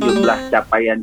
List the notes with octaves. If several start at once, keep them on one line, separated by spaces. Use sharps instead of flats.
G#3
G4
G3
C4